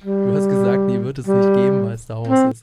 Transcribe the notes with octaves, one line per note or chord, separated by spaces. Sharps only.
G3
G3
C4